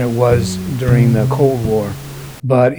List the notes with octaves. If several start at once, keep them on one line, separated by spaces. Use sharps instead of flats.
F#2
C3
C3
C#3